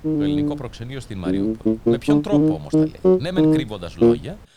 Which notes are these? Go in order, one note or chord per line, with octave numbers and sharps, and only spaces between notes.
D#3
D3
F#2
G2
A2
A2
A#2
D3
D3
D#3
D#3
F#3
D#3
A#2